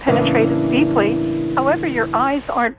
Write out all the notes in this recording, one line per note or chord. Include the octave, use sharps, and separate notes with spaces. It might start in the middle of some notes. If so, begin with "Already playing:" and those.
A2 C#3 E3 A#3 C#4 D4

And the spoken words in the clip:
penetrate as deeply However, your eyes aren't